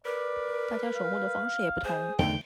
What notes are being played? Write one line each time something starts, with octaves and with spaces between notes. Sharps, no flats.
A#4 B4 D5
F5
G#4 C5
E2 D3 A3 D#4 G5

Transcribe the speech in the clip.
大家守护的方式也不同。